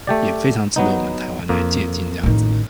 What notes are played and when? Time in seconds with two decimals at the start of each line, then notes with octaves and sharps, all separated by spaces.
0.07 A3 G4 D5
0.76 F#3 B3 D#4
1.49 F2 A#3
2.23 A1 D#3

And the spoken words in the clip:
也非常值得我们台湾来借鉴这样子。